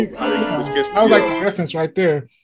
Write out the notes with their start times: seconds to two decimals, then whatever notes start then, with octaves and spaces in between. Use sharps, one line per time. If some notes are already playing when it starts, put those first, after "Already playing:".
0.19 A3 A#3 D4 B4 F6 F#6
0.63 G#4
1.07 E4 C5 A5 C7 D7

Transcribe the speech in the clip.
Six, I didn't you know, catch. I was yeah. like the reference right there.